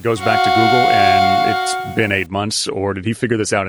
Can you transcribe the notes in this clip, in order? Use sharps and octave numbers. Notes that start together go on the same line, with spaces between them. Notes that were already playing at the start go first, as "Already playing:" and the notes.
F#4 F5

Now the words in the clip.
Goes back to Google and it's been eight months, or did he figure this out